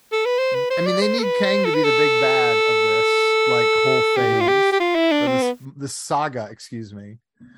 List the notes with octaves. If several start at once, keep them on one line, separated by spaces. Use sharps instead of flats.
A4
B4
C5
B4
C5
D5
C5
A4
B4
C5
A4
B4
A4
G4
F4
G4
G4
F4
E4
D4
C4
B3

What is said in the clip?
I mean, they need Kang to be the big bad of this like whole Mm-hmm. phase or this this saga, excuse me.